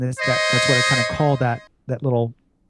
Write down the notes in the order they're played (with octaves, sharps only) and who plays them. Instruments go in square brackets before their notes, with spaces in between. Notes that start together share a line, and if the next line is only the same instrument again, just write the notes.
[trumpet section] C5 C#5 D#5